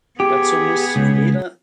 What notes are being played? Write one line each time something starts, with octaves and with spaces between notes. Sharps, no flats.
B3 G4 G#4
C#2